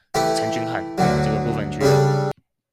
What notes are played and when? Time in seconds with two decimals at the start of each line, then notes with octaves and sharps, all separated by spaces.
0.14 E3 A3 E4 G4
0.98 D2 D3 F#3
1.81 C#3 G3 D4 A4